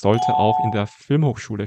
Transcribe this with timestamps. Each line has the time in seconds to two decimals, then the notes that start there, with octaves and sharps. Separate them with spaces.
0.14 F#5
0.18 G#5
0.23 A5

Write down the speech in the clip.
sollte auch in der Filmhochschule